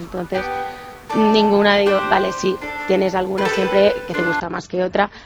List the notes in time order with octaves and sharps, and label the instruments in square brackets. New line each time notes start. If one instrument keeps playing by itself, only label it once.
[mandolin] B3 D4 G4
A3 E4 A4 D5
D4 G4 C5
D4 A4
C4 B4
G4 A4
B4
D4 F4 A4